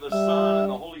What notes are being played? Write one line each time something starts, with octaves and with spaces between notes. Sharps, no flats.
G3 E5